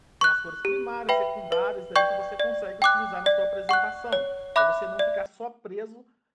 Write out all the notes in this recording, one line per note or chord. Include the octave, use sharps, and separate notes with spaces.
C#6 F#6
G4
B4 E5 G5 B5
B4
D5 G5 C#6 G6
D5
G5 D6 F#6
D5
F#5 C#6 F#6
C#5
E5 B5 D6 F#6
D5